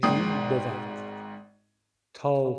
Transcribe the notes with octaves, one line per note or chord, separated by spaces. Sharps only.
G#1 G#2 G5 D#6 C7